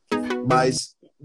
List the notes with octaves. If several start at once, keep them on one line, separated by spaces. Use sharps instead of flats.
B3 D#4 G#4
F#4 B4
D#3 F#4 B4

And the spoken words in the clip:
Mas